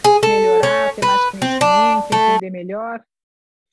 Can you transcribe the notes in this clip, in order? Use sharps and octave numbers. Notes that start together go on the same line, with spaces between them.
G#4
A4
C#4
B4
C4
D4
A3